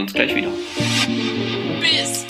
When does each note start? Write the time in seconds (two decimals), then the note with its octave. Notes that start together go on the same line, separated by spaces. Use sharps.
0.15 D4
0.30 F4
0.45 F4
0.77 D4
0.97 C4
1.18 A3
1.38 G3
1.54 G3
1.69 E3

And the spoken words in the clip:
uns gleich wieder. Biss,